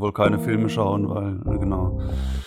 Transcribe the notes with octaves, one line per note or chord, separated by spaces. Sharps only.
E3 A#3
E1 C2 G2 C4
C2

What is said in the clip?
wohl keine Filme schauen, weil, genau.